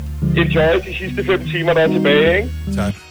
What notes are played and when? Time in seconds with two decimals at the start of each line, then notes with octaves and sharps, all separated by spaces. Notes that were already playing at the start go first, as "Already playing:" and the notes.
Already playing: D2
0.22 D3 F3 G#3
0.63 C#2
1.04 C#3 F#3 B3
1.45 D#3
1.85 G3 C4 D#4 F#4
2.26 D#2
2.67 D3 G3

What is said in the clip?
enjoy de sidste fem timer, der er tilbage, ikke? Tak.